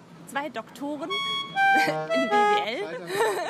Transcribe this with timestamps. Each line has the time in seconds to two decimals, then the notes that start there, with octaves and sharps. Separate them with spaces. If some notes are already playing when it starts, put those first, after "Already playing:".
1.10 C#6
1.56 G5
1.86 D#3
2.10 E5
2.31 G#4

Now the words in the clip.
Zwei Doktoren in BWL